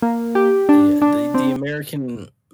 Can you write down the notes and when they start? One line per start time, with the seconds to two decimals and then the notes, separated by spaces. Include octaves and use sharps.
0.02 A#3
0.35 G4
0.69 D4
1.02 D4
1.34 C4